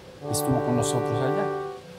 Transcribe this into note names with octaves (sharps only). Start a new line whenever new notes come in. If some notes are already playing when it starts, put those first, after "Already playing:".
D3 F#4 G4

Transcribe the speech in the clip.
estuvo con nosotros allá,